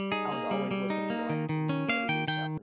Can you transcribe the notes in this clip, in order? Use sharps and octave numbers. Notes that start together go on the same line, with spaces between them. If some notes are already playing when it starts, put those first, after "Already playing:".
Already playing: G3
D#4 G#4
A#3
G3
G3
D#4
A#3
D#3
D#3
C#4
A#3 F5
D#3 G5
D#3 G5